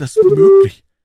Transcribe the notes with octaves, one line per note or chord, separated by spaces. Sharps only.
A4
F#4
G#4
G4